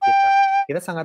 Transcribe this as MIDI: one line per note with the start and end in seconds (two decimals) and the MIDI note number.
0.01 0.60 79